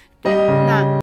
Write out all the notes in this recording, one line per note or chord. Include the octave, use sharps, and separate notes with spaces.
G3 D#5
C#3